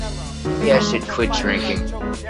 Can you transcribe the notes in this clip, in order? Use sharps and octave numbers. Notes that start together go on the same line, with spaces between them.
D#3 F#3
A3
E3 G#3
C#4
B3
A3 C#4
G#3 B3